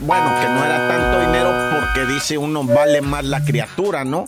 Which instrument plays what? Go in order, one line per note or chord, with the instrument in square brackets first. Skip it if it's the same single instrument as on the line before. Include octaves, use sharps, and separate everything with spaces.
[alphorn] B2 [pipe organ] F#5 D#6 G6 [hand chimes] A#5
[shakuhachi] D5
[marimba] D3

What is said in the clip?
Bueno, que no era tanto dinero porque dice uno vale más la criatura, ¿no?